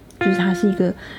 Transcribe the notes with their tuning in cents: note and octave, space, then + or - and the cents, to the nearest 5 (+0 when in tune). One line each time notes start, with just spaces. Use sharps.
F4 +5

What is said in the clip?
就是它是一个